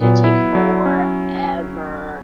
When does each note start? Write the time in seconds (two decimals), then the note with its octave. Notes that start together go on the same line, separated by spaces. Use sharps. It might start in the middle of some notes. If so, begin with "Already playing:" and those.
Already playing: A#2 F#3 B3
0.24 E4
0.55 F#3
0.86 C#4